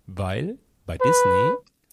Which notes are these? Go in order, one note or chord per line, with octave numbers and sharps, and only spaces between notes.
B4